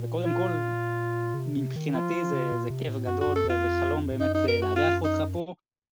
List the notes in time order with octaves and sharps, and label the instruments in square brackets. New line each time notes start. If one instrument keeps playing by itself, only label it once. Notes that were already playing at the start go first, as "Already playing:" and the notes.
Already playing: [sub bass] A#2
[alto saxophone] F4
[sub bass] C#3
C3
C3
D#3
[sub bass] F3 [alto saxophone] F4
[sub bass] F3
C#3
A#2
C3
A2
[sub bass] F#2 [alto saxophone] F#4
[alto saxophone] F#4
[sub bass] F#2
[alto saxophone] A4
[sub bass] F2 [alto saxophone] F4
[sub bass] A2
[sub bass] F#2 [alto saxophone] D#4
[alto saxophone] D#4
A#4
F#4
F4
D#4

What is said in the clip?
וקודם כל, מבחינתי זה, זה כיף גדול ו- וחלום באמת אה, לארח אותך פה.